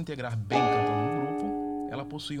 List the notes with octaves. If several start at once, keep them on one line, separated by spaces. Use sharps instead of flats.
D4 G#4 F#5